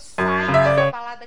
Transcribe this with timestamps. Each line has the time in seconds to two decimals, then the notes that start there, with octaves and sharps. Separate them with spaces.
0.18 F#2
0.48 C#3
0.54 E5
0.66 D5
0.78 C#5